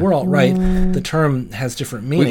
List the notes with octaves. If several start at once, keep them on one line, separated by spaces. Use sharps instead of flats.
F#3